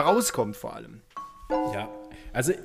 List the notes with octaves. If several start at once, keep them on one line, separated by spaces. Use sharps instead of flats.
B4 C#6
C#6
D#4 C5 F#5 B5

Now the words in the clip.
rauskommt, vor allem. Ja, also